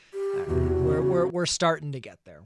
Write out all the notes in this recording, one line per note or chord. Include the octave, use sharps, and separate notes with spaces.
G4
E2 C3 F#4
C#3